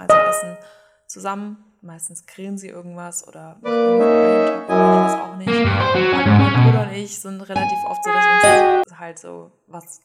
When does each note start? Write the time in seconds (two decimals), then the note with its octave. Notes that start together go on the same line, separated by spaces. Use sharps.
0.10 D#5
3.65 A#3 B4 D5 D6
3.99 C#4 D#4 E5
4.69 F#2 E4 D#5 G#5
5.48 A#3
5.65 G2
5.80 C5
5.95 F#3
6.13 C#4
6.26 G#2
6.39 C#4
6.55 B2
7.56 G#5
8.06 G#4
8.43 F#4 G4 D#5